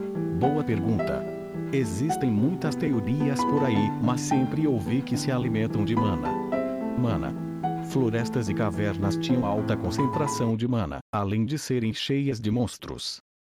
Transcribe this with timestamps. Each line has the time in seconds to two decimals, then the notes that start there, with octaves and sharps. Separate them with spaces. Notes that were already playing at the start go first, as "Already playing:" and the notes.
Already playing: G3 A3
0.15 E3
0.43 B3 F#5
0.72 E3
0.98 G3 E5
1.27 G3
1.54 E3
1.82 A3
2.09 F#3 F#5
2.37 C3
2.65 B3
2.93 B3
3.20 B3
3.39 B5
3.47 B3
3.57 A5
3.75 D3 A5
4.04 D3
4.31 A3 G5
4.59 E3
4.86 B3
5.14 D3
5.42 E3
5.70 E3
5.97 B3 B5
6.25 G3 A5
6.52 C4 E5
6.81 A3
7.08 E3
7.36 E3
7.63 E3 F#5
7.92 E3
8.19 A3
8.47 E3
8.74 E3
9.02 E3
9.29 C4
9.58 A2
9.85 A2
9.98 B5
10.13 A2 A5
10.26 B5